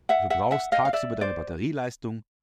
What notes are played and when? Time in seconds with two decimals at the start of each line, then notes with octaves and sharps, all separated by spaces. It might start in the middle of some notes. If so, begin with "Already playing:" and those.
0.09 E5 F#5
0.30 E5 F#5
0.51 E5 F#5
0.72 D#5 F5
0.85 F5
0.93 D5 E5
1.21 C5 D5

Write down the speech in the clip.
Du verbrauchst tagsüber deine Batterieleistung